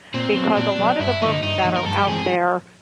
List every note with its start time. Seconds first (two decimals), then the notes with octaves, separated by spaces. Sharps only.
0.14 A#2 C4
0.35 F#3 B3
0.57 A#2 D4
0.79 F#3 B3
1.00 G2 E4
1.21 D3 F3 A#3 D#4
1.43 G2 D#4
1.65 D3 F3 A#3
1.77 A#4
1.86 G2 A4
1.97 G4
2.07 E3 G#3 C4 G#4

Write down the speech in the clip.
Because a lot of the books that are out there